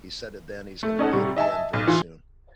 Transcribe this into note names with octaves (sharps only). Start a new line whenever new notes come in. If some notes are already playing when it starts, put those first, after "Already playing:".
A3
C#4 D#4 A4 F#5
C3 G3 C#6
D#5 E5 G#5 A5
B1
E3 F4